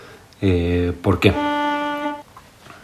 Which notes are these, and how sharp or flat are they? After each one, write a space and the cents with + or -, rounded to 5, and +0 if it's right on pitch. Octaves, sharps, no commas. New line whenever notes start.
D4 -5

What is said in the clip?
Eh, ¿Por qué?